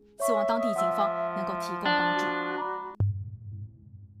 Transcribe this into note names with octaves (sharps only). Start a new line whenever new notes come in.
C#5 E5 C#6
D#5
F3 F#5 E6
D4
F#4
D5 A#5 B5